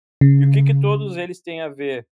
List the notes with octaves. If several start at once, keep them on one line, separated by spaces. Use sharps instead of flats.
C#3